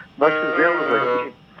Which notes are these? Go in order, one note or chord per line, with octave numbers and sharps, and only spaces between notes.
D#3
F3
F3
D#3
C#3
B2